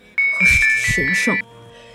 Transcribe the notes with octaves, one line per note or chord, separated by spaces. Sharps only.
C#7
D7
A6
B6
A6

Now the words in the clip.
和神圣。